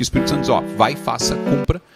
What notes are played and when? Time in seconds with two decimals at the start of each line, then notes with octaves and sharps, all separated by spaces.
0.16 E3 G3
1.21 F#3 A3
1.46 G3 B3